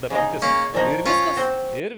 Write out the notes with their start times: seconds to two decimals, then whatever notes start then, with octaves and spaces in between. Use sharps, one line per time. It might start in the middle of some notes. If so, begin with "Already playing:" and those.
0.10 C#3 G#3 D#4
0.42 A#3 C#4
0.74 A#2 F3 A#3 D#4 F#4
1.06 C#4 F4
1.37 C4 F#4 C5